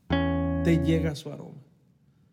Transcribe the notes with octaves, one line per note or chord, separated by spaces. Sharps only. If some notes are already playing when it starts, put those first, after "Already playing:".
E2 C#4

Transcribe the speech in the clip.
Te llega su aroma